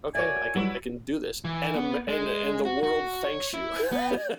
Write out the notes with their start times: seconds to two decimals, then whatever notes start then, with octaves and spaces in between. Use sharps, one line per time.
0.15 F#4 A#4 C#5 D5 E5 G#5
0.54 F#3 G3 D4 E4 F#4 B4
1.45 E3
1.75 B3
2.08 G#3
2.65 F#4
2.83 F#4
3.24 C#5
3.54 E4
3.92 B3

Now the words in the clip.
okay, I can I can do this, and um, and and the world thanks you